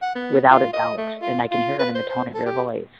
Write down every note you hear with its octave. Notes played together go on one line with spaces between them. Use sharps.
F#5
B3
F4
D#5
A3
F4
F4
B4
C5
C5
A4
G4